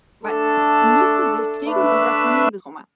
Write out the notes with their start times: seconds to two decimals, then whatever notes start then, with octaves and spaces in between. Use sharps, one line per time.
0.25 A3 D4 A4
1.67 A3 D4 B4 E5